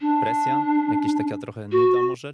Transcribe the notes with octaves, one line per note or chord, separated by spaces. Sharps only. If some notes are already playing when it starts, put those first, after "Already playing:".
D4
F#4